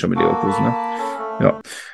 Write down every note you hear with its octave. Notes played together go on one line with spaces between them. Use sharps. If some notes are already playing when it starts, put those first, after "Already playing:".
A#3 F#4 A4
A#3 A5 B5
C#4 A4
A3